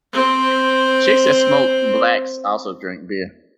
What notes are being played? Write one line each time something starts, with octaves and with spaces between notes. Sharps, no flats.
C4 C5